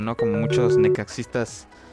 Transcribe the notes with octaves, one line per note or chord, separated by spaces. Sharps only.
A#4
D3
F#4
F#4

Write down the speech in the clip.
¿no? Como muchos necaxistas